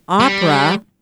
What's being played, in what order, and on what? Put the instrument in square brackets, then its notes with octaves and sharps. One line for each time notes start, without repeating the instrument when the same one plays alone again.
[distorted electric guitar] G3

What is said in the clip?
opera,